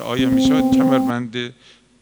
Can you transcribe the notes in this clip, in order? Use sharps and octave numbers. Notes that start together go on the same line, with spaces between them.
C4
C4
C4
B3
C4